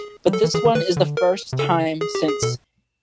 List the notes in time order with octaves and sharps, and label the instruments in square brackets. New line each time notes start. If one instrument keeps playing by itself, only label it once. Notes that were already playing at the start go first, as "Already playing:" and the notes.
Already playing: [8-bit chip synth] G#4
[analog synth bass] G3
[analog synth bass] F#3 [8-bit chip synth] A4
[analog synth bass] E3
[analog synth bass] E3 [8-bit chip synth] G#4
[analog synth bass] D#3
[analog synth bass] D#3 [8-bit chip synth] B4
[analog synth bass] D3
[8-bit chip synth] A#4
[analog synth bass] C3
[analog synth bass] C#3 [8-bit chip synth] A4
[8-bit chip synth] G#4
G4
G#4
[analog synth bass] B2 [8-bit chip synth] A4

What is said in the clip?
But this one is the first time since